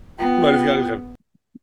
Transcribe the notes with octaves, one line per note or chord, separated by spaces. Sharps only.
B3 F4 G5